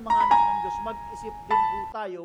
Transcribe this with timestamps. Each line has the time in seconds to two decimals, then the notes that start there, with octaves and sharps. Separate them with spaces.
0.10 A#5
0.20 B5
0.31 G#5 A#5
1.51 A5 B5